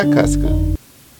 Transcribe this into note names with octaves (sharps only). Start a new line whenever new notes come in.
D3 D4
G1
F2 D#4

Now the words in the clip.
a casca.